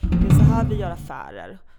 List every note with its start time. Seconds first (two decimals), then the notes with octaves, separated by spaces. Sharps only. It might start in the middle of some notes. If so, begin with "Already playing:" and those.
0.03 E4
0.12 F3
0.21 B3
0.30 D3
0.39 B3